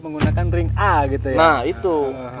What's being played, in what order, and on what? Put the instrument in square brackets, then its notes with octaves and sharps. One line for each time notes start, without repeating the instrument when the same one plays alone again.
[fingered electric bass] C#2 G#2 G#3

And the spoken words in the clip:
menggunakan ring A gitu ya nah itu Ah.